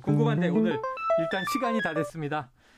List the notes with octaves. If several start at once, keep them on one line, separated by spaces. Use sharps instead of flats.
D3
F3
A3
A4
C5
E6
E5
A6
D6
C5
G#6
D5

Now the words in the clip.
궁금한데 오늘 일단 시간이 다 됐습니다.